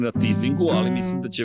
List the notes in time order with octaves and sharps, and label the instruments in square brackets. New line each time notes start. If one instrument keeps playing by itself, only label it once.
[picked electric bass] G#2 E3 G#3 B3 [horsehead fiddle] G3
[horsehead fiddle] F#3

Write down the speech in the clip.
na teasingu, ali mislim da će